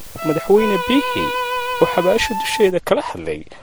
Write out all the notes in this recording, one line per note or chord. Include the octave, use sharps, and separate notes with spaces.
E5
B4
A5